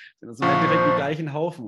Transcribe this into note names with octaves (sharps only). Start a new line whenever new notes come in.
A#1 F3 F5 F#5 C#6
C5